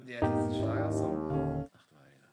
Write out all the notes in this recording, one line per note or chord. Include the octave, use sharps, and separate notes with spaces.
F#2 A2 A#3 B3 D#4 G4
D#2 G#2 E3 C#4 D5
D#1 D3 C#4 A4 F5